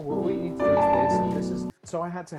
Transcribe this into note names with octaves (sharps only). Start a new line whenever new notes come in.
C2 C3 G3
F#2 F#3 A3 D5
A5
A5
E2 B2 F#3 A3